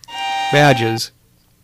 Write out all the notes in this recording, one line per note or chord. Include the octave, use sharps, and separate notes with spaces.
G5 A#5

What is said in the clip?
badges.